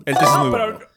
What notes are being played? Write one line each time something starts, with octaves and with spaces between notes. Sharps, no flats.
D5 F#5 G#5 A5 B5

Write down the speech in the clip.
El 3 es muy bueno.